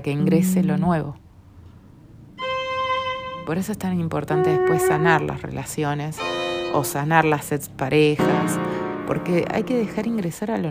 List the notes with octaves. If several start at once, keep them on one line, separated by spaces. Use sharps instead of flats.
F#3
C5 C6
F#4
F3 C4 A4 B4 D#5
A#2 D3 F3 G#3 D#4 F#4